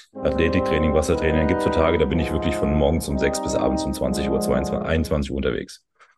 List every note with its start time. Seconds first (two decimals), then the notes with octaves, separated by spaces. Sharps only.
0.14 G#2 G3 C4
1.11 G3 B3 D#4 B4
2.08 G#2 F3 G#3
3.05 G3 C4 D#4
4.02 D3 F3 G#3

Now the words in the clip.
Athletiktraining, Wassertraining. Dann gibt's so Tage, da bin ich wirklich von morgens um sechs bis abends um 20 Uhr, 22, 21 Uhr unterwegs.